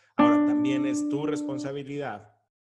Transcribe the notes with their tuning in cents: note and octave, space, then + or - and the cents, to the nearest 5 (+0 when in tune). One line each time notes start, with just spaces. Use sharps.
D4 +10